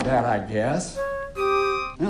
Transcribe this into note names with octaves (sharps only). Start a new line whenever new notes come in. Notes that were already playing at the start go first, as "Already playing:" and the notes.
C#5
C4 G4 D6 D#6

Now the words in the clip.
that, I guess. You